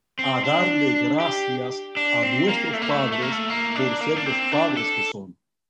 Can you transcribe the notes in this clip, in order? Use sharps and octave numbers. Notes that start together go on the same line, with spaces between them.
C4
D4
G4
D4
C4
A#3
A3
A#3
A3
A3
A#3
A3
A#3
D4
A#3
D4
C4
D4
A4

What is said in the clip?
a darle gracias a nuestros padres por ser los padres que son.